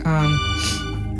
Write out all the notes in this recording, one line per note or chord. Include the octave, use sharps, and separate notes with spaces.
G2 D6 F#6